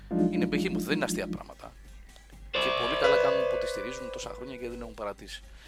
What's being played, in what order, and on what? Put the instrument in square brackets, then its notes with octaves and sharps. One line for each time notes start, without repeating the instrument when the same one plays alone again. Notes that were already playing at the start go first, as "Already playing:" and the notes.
[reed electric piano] F3 F#3 G#3 D4 D#4 F4
[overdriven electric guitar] C5 D5
[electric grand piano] B4